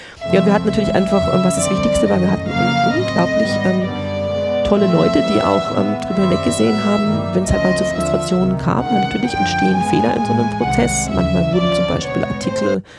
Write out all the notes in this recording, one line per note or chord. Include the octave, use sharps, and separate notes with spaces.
F2 C3 F3 A3 C4 E5
C2 C3 E3 G#3 E5
F2 C#3 F#3 E5
F2 D3 G3 C4 D5
F#2 D#3 F#3 A3 D#5
F2 C#3 F#3 A#3 F5
A2 F#3 A3 C4 D#5
G#2 D#3 G3 B3
F#2 D3 G3 B3 D5
B2 G#3 B3
A2 F3 A3 C4 E5
F#2 D#3 G3 B3
A2 E3 G#3 B3
F#2 D#3 G3 C4 E5
A2 F#3 B3
G2 D#3 G3 A#3
D2 C#3 F3 A3 C4 D#5
D#2 D3 F3 E5
C2 C3 D#3
C#2 C3 D#3 G#3 F#5
F#2 D3 F3 G5
B2 G#3 B3 G#5
A2 E3 G#3 G#5
C2 C3 D#3 G#3 F#5
D#2 C#3 F#3 E5
D2 C#3 F3 D5
B2 G#3 B3 C#5
G#2 A3 C4 C5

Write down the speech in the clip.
Ja, und wir hatten natürlich einfach, ähm, was das Wichtigste war, wir hatten ein unglaublich ähm, tolle Leute, die auch ähm, drüber hinweggesehen haben, wenn es halt mal zu Frustrationen kam, weil natürlich entstehen Fehler in so einem Prozess. Manchmal wurden zum Beispiel Artikel